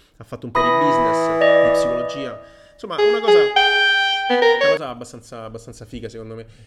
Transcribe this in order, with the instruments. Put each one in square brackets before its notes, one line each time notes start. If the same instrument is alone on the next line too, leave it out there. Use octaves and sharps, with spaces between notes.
[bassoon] E3 [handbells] B5 D#6 A#6
[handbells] D5 D#5
[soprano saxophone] G#4
G#4
G5
B3
A#4
C#5